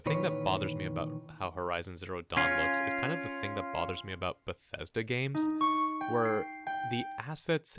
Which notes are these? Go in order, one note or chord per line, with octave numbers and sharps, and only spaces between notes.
A#2 D#3 E3 B4 C#5
C#4 F4
D#4
C#6
G5
C7
G5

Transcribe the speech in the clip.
thing that bothers me about how Horizon Zero Dawn looks is kind of the thing that bothers me about Bethesda games, where the assets